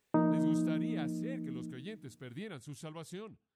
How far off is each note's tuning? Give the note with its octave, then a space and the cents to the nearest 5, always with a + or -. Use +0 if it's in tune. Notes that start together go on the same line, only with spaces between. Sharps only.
F3 -35 A#3 +0 D#4 +0